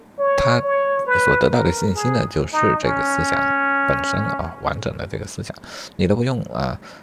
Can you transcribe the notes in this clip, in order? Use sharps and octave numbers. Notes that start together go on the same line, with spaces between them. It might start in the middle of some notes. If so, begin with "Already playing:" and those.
C#5
C#5
B4
A#4
G#4
D#4
C#4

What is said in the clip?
他。所得到的信息呢，就是这个思想本身啊，完整的这个思想，你都不用啊。